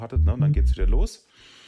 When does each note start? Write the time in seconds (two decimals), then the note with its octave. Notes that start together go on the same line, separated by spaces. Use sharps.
0.16 D#2
0.40 D3
0.56 B1
0.81 E1